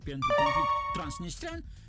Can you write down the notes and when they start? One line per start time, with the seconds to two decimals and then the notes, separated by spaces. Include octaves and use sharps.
0.22 D6
0.30 D5
0.38 A#5
0.46 C#6